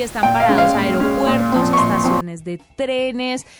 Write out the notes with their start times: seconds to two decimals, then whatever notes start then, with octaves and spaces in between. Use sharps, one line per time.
0.23 A#2 G5
0.40 F5
0.49 G#3 C#4
0.58 F5
0.74 A#2
1.00 G#3 C#4
1.27 A#2
1.52 F3 C4
1.73 C#6
1.77 A#2 C6
2.04 F3 C4